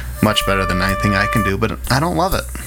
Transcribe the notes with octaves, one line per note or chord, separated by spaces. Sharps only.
D5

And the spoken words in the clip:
much better than anything I can do, but I don't love it.